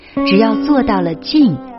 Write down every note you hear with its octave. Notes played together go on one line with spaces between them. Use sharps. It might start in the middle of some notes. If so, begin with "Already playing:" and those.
C#4 C#5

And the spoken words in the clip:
只要做到了静，